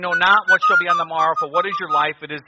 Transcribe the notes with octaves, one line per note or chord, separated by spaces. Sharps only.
F#6
F6
F#6
D#6
F6
D#6
D6
D6
D#6
D#6
D6
D#6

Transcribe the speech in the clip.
know not what shall be on the morrow, for what is your life? It is